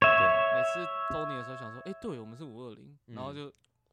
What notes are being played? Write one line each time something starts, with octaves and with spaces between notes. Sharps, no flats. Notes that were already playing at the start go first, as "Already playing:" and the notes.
C#5 E5